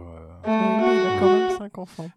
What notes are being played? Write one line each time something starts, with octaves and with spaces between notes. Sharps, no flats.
A3
F#4
F#4